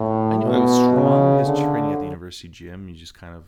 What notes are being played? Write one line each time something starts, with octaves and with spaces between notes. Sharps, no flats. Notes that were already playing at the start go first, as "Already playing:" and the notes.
Already playing: A2
B2
C#3
D3